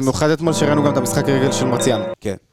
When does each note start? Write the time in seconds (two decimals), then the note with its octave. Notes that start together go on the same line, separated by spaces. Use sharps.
0.44 A2 D#3 E3 G3
1.17 A2 D#3 F3
1.80 C#5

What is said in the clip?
במיוחד אתמול שראינו גם את המשחק רגל של מרציאנו. כן.